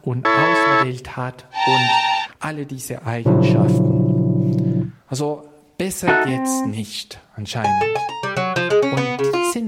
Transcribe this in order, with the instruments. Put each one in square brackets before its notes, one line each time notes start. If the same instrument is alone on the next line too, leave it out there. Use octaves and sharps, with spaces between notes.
[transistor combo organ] E4 A4 C#5
[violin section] G5 A5 A#5
[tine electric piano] A#2 C#3 F3 F#3 D4 E4
[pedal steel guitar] D#4 F#4 A4 E5 F#6
C4
[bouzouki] G#5
A4
G#5
A#5
G3
F#3
F3
G#3
C#4
B3
C#3
F4